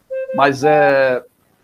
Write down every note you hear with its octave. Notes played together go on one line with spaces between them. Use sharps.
C5
C5
G5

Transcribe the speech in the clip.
Mas é,